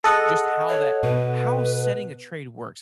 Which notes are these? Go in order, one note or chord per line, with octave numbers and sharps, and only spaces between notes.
G#4 A4 D#5 F#5
C#5
B2 B4